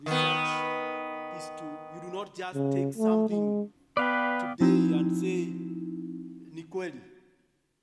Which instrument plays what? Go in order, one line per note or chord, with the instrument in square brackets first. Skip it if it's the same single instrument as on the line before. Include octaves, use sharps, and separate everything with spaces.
[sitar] D#3 B3
[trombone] C#3
A3
G#3
[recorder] B3 [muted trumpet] B4 [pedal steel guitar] D5 F5 G5
[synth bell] F3 C4 D#4 E4